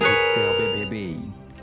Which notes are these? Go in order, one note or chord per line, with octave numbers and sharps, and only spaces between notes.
G#4 A#4 B4 C#5 F7